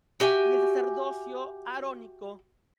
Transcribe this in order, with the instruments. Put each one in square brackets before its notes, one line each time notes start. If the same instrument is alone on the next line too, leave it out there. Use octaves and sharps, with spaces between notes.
[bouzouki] F#4 G4 E5 G#5